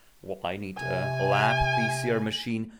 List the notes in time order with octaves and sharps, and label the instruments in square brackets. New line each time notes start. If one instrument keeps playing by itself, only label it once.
[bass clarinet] C3 [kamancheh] G#5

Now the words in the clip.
well, I need a lab, PCR machine,